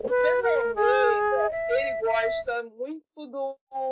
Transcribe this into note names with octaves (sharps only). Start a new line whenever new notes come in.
B4
A#4
G#4
E5
E5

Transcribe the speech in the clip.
O Pedro Almeida, ele gosta muito do